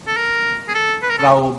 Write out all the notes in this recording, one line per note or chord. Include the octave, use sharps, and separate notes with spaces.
A4
A#4
G#4
A4
B4
A#4
A4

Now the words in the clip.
เรา